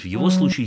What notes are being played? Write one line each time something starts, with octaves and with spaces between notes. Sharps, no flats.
F#3